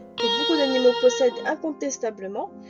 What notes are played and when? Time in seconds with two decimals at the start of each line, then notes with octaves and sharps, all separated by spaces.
0.20 A#4